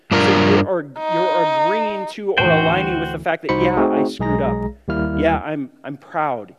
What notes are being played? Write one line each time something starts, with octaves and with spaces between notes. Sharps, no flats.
G2 D4 F4 A#4
D#4
D2 A2 E3 F#4 C5 G5
C2 D#4 F#4 C5 B5 C#7
A3 C4 D#4 F#4 G#4
B1 G#3 G#4 A#5 A#6
D#2 G3 A#3 E4 F6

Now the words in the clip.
So you're, you're agreeing to or aligning with the fact that, yeah, I screwed up. Yeah, I'm, I'm proud.